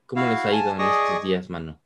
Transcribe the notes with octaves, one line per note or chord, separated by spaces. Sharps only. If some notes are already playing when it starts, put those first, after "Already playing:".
E4 F#4 F5
G#5 A5
G#4 D5 D#5 C#6 D#6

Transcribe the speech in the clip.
¿Cómo les ha ido en estos días, mano?